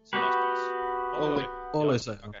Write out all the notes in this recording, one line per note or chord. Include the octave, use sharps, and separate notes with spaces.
B3 F#4 G4 B4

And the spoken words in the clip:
selostamassa? Oli, oli. oli Joo. se. Okei,